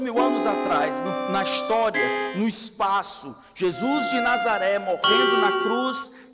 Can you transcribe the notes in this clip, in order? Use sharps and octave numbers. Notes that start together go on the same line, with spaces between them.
C4 D4 F#4 G#4 E5
D5
C4 G#4 G#6 B6 C7
F5
F#4 G4 C#6 F6 F#7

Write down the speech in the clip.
mil anos atrás, no, na história, no espaço, Jesus de Nazaré morrendo na cruz